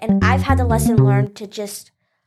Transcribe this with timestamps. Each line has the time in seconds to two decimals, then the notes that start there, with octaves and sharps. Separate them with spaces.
0.09 G3
0.22 F#2
0.49 F2
0.70 D2
0.86 A#3
0.98 C3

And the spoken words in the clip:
And I've had the lesson learned to just